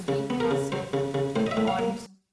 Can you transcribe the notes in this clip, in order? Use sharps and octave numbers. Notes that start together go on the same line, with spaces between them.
C#3
B3
A#4
C#3
F#3 C5
C#3
C#3
A2 C5
D#5
E5
A2
F5
A#3